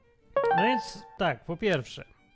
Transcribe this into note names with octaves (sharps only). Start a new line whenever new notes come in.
C#5
A#4
G5
A5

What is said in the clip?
No więc tak, po pierwsze,